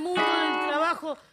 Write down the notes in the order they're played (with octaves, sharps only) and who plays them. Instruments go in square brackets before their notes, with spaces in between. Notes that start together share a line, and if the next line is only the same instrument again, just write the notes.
[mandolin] D4 D#4 B5 [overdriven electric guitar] F#4 [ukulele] G#4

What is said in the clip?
mundo del trabajo